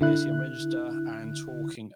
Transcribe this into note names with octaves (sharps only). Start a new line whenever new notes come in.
D3 E4 F#6